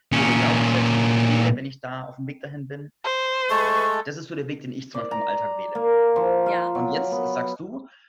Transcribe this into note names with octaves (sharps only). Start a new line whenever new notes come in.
A#2 C#4
C5
G#3 A3 A4 C#6
D5
A#5
A#3
F3
F4
F#3
B3